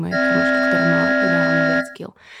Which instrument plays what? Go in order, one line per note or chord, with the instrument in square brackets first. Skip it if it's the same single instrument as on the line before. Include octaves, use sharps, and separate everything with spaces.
[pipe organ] C4 D5 E5 F6 G#6 A#6